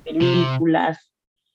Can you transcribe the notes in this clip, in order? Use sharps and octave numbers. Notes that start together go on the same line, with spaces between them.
C3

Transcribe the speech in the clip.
películas,